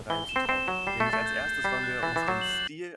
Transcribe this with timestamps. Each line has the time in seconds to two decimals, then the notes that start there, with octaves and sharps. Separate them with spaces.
0.10 E3 G7
0.29 E7
0.36 C4
0.49 C4 E7
0.68 F#3 E7
0.87 G3 C7
1.00 A3
1.06 A6
1.13 A3
1.26 G6
1.45 G6
1.64 G3 C7
1.84 F#6
2.03 E3 A6
2.16 E3
2.23 D6
2.28 F#3
2.41 F#7